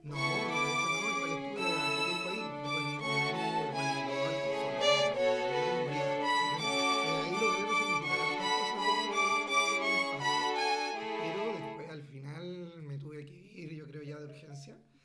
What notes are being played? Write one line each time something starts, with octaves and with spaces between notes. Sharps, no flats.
B3 E4 A4 C#6
D6
C#4 G#4
C#4 E4 A4 E6
D4 A4
D6
A3 C#4 F#4 A4 C#6
A5
C#4 E4 G#4 G#5
C#5
A3 C#4 G#4
D5
B3 F#4 A4 C#5
B4
D4 A4 C#5
B5
A3 C#4 F#4 A4 D6
D4 A4 D6
D6
D4 F#4 A4 C#6
B5
A3 D4 G#4 B5
D6
C#4 E4 G#4 D6
C#6
D4 F#4 A4 B5
G#5
A3 E4 G#4